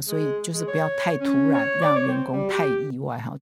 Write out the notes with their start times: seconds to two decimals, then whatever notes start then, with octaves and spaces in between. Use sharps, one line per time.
0.07 G#3
0.51 G#3
0.68 C#5
1.20 C#4
1.55 C#5
1.81 D5
1.96 C#5
2.08 C4
2.32 G3
2.50 G4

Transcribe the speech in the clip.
所以就是不要太突然，让员工太意外哈。